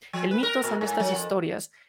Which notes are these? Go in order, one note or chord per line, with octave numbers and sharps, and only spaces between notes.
F3
B4
A#4
A#2
G#2
F#3
F2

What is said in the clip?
El mito son estas historias